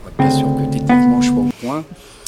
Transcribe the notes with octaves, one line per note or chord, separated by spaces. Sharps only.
D2 C#3 C4
B3